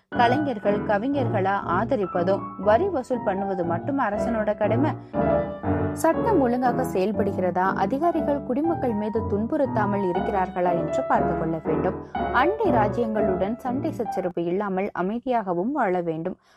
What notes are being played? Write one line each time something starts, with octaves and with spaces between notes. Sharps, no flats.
B1 A#2 G3 F#6
E2 D3 G3
A#1 A#2 F#3
C#2 B2 G3
E6
A#1 A#2 G3 D6
C#6
F#1 E2 C#3 F#3 B5
E2 C#3 F#3 A#5
G5
B1 A#2 G3 F#5
C#2 C#3 G3 E5
A#1 A#2 F#3
E1 D2 C#3 E3 G3 D5
E5
D5
G1 F#2 D3 F#3
E1 E2 D3 F#3 C#5
E2 C#3 E3 G3
G1 G2 E3 G3 D5
E2 D3 G3
F#5
D2 D3 G3 E5
E1 E2 B2 F#3 G5
A#5
F#1 F#2 D3 G3 B5
E2 B2 F#3 A#5
B5
A#5
C#2 C#3 G3 F#5
E2 D3 F#3 E5
D5
E5
C#2 C#3 E3 G3
E1 E2 D3 F#3
C#2 C#3 F#3 F#5
D5
C#2 B2 F#3 D5
C#5
C#5
E1 D2 C#3 E5
A#1 A#2 G3
G5
F#5